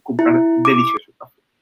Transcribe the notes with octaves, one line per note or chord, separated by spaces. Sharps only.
E4
D6